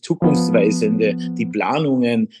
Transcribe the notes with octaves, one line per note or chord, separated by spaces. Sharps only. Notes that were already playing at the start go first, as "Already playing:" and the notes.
F3 B3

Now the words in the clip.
Zukunftsweisende, die Planungen,